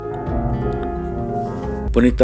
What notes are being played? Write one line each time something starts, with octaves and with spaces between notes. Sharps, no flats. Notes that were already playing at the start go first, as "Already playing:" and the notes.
Already playing: F4 G#4
C2
A#2
C2
F4 G#4
F4
F4
A#2
G#3 F5
F2
G#3 G#5